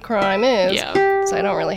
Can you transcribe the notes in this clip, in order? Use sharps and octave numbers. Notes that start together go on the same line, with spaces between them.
E5
G4